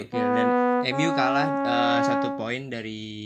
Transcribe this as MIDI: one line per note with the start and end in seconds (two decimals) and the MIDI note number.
0.14 0.81 59
0.92 2.51 61